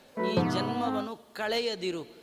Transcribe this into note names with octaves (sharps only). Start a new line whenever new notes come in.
F#3 A3 B4
G#2 C3 F3 B3
C4